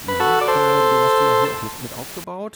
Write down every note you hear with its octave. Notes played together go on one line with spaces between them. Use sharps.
B4
F#4 A4
D5
A4 C5